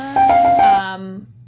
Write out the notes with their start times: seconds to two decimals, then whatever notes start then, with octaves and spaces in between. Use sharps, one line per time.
0.16 G5
0.29 F5
0.45 F5
0.59 G5